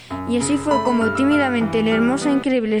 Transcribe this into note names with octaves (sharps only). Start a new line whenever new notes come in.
F#2
C#3
A3 B5
B5
G2 F6
E6
G2 F6
E3
G3 F6
B3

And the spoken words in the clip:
Y así fue como tímidamente el hermoso e increíble